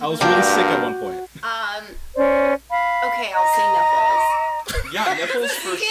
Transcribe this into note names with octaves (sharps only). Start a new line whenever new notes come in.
G2 A#3 D4 F#4 G4 A#4
C#4 C5 D5
F5 B5
D#5 A#5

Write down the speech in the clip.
I was really hard. sick at one point. Um. Okay, I'll say nipples. Yeah, nipples for sure.